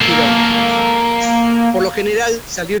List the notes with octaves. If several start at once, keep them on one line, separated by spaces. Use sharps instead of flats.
A#3 A4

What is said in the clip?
kilómetros. Por lo general, salir